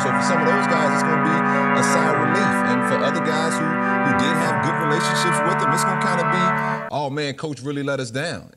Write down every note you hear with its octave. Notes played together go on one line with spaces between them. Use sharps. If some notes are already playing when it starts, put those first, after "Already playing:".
Already playing: C#3 G3 B3
D5
C#5
B2 G3 B3
A4
G4
D3 F#3 A3
D5
E5